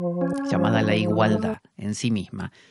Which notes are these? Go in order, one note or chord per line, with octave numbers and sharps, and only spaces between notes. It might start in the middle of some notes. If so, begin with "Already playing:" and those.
Already playing: F3
C#4
F3
F3
A3